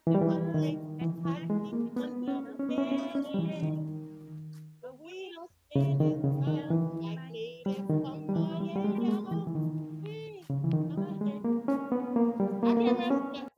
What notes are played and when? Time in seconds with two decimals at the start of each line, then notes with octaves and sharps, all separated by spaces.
0.07 E3
0.15 G3
0.22 E3
0.54 D#3
1.02 E3
1.25 E3
1.50 G#3
1.73 A#3
1.96 B3
2.28 C#4
2.59 C#4
2.69 B3
2.78 C#4
2.91 C#4
3.15 C#4
3.34 G3
3.39 E3
3.63 D#3
5.76 C#3
6.00 D#3
6.24 C#3
6.47 D#3
6.70 E3
7.66 G3
7.90 D#3
8.29 G3
8.36 E3
8.60 G3
8.76 G3
8.84 G#3
8.98 A#3
9.08 G#3
9.31 E3
9.47 E3
9.55 D#3
10.50 C#3
10.64 E3
10.73 D#3
10.97 G3
11.21 G#3
11.44 A#3
11.68 C#4
11.92 B3
12.16 A#3
12.40 G3
12.63 A#3
12.77 A#3
12.87 B3
13.10 C#4